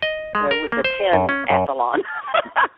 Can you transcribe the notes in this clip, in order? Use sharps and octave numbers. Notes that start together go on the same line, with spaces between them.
D#5
G#3
A#4
A#3
C5
F#2
C#4
F#2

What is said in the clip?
Uh, it was a ten athlon.